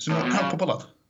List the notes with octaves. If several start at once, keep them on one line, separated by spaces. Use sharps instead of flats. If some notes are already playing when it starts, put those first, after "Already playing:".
A2
B2
C#3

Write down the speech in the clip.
Siinä on helppo palata.